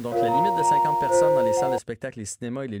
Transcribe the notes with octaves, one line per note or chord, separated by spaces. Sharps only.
F4 A#4 C#5 F5
A#5
A#5
F4 C5
F#5